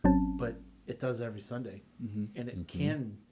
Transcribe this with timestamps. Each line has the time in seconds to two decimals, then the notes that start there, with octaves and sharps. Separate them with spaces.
0.04 G#1 F#3 C4 C#4 A5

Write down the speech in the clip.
but it does every Sunday, hmm and it Mhm. can.